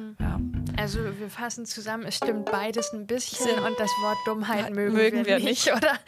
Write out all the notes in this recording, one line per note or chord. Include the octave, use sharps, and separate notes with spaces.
F1 C2
E2 B3
G1 D#3
F#2 D3
A#2 D#3
G3 G#3 C#4
G#3 A4
D5
B4
B5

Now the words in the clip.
Mhm. Ja. Also wir fassen zusammen, es stimmt beides ein bisschen Sinn. und das Wort Dummheit mögen, mögen wir, wir nicht, oder?